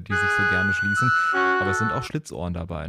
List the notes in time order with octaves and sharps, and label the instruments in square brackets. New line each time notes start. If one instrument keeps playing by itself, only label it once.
[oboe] G#4 [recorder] F#6
[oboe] E6
[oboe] C#4 [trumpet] F#4
[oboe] A4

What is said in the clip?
die sich so gerne schließen. Aber es sind auch Schlitzohren dabei.